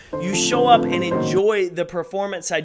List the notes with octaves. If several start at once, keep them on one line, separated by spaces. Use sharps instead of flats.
D3 C5
F3 A3 C4
D3 C5
F3 A3 C4 B4
G#2 C5
D#3 F#3 A#3 C#4 C5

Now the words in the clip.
you show up and enjoy the performance side.